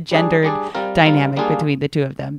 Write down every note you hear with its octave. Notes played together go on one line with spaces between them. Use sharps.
G3 D4 G#4 D5
G3 D4 G#4 D5
G3 C4 F4 A#4
G3 C4 F4 A#4
G3 A#3 D4 F4 G#4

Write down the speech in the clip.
gendered dynamic between the two of them.